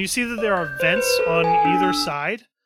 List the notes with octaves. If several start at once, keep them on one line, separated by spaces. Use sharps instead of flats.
D5
G6
C5
B4
A4
G#5
D4
E6